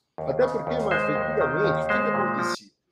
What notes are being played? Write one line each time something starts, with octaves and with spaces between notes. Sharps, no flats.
D#2
C#3
D#2
G#3 C5
D#2
D#3
D#2
G#3 C5
A#2
F3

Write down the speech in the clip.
Até porque, Marta, antigamente, o que, que acontecia?